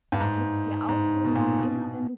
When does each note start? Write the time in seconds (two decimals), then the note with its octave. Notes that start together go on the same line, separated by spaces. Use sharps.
0.12 G2
0.21 G#2
0.89 G#2
1.24 B2
1.35 A#2
1.58 B2